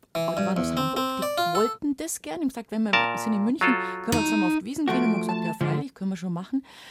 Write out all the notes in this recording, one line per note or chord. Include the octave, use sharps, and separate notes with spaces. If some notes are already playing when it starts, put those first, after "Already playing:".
E3
G2
E2
C4
C4
D5
F4
A4
A#2 A#4 A5
F#3 F4 A4
D#4
F3 A3 F#4 D7
A5
G#2 D3 F3